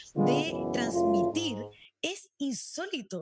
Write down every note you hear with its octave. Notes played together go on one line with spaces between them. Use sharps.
A#2 D3 G#3 B3 F4
C#2 F#2 B2 E3 B3
F#1 F#2 A3 F4
G#2